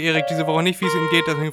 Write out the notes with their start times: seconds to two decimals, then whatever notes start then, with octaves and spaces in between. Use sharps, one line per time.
0.15 C#5 D5 F5
0.83 A#4 C6